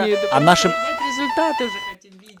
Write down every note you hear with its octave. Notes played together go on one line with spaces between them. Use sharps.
D5
E5
B5
A5
B5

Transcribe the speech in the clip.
имею в виду. А нашим... результаты уже хотим видеть.